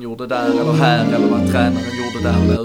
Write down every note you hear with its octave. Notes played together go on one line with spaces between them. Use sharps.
C4 C#4 E4 A#4
D#3 E4 D6
A#2 G#3 C#4 D4 F5
F#2 C4 D5
B5 G6 A#6 C#7
F2 G#3 D#4 D#6